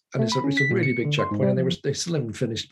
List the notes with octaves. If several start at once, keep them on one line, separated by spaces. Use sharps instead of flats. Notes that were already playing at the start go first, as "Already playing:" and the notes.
A3
B5
C#4
B6
A#2
C#7
D3
C6
G#2
G3
F3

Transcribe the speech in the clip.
and it's a, it's a really big checkpoint and they were they still haven't finished